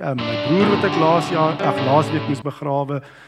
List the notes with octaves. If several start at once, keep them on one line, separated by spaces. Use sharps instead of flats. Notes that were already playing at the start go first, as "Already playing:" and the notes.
F#2 D4
C2 G2 A#2 D3
F#4 G4
G3 C#4
A2